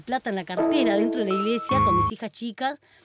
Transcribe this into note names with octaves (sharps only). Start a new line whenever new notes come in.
E4 A4 D#5
E6
D#2 G#2 C#6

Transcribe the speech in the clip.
plata en la cartera dentro de la iglesia con mis hijas chicas,